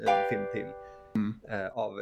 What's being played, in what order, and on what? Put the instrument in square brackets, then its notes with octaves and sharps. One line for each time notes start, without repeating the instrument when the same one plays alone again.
[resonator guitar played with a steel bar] G4 B4 D5 F5 G5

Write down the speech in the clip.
en film till. Mm. Eh, av